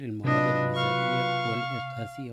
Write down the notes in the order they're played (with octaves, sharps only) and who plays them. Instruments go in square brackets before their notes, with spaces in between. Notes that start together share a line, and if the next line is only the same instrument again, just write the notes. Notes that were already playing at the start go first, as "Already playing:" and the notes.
[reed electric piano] C3 [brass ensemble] F#3 F4 B4 [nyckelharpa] D4 D#5
[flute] F5 [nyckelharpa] C#6